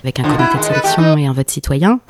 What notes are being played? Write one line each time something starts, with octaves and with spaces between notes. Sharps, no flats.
D3 F3
E4 F#4
D#2 A#2 G#3
A4 B4
E2 A3 G4
D#4